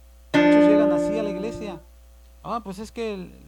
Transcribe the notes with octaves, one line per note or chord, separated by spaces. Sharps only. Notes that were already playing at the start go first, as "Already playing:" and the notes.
F3 D4